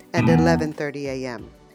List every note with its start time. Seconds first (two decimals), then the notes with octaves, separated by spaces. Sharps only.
0.17 B2
0.23 A2
0.28 E2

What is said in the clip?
and 11:30 a.m.